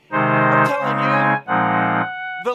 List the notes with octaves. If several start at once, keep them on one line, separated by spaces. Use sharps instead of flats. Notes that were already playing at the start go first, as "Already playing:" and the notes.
C3 D#3 G#3 D#4 C5
C#3 G#3 C4 D#4
G#5
A#2 F3 G#3 C4 D#4 F#5